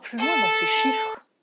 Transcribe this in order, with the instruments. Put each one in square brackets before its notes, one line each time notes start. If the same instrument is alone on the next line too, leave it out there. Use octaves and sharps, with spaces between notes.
[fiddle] A4 A5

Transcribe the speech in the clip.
plus loin dans ces chiffres